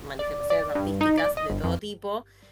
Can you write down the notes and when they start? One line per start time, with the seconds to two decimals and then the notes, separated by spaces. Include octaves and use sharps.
0.19 D5
0.50 D5
0.75 G2
1.01 D#4
1.17 D5
1.37 D#5
1.50 G1
1.64 F2